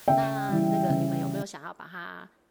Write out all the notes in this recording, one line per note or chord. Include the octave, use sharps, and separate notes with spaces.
C#3 E5 G5
E3 G3
C#3